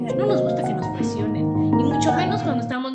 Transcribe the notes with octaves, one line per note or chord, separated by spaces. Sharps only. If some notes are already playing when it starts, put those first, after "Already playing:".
Already playing: D#3 F#3 A#3
C3 C5
F#3 D#5
A#3 F5
D#3 F#5
G#2 A#5
A#3
G#2
D#3
G#2
A#3 A#5
G#2 G#5
D#3 F#5
A#2 F5
A#3 F5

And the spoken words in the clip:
no nos gusta que nos presionen, y mucho menos cuando estamos